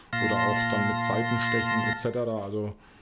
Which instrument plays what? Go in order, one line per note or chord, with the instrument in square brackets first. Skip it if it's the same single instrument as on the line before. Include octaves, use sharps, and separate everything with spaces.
[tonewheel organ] A#2 F5 A5 C6 A#6